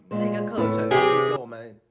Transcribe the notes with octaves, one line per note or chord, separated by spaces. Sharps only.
A#2 G#3 C5
A2 B4 C#5 A5
C3 G4 G#4